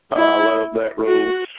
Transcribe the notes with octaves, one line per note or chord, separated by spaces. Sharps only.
E4
F#4